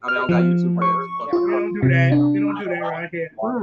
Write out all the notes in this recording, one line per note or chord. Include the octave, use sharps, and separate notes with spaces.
F6
F3
C#6
F4
C3
D4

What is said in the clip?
I mean, I don't got YouTube red. Fuck we don't do that. We don't do that right here.